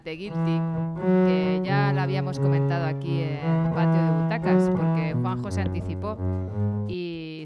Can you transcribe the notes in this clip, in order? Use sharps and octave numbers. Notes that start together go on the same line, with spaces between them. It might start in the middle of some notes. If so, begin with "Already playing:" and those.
E3
F#3
C#3
C#3
C#3
E3
E3
F#3
E3
B2
F#2
F#2
F#2
G#2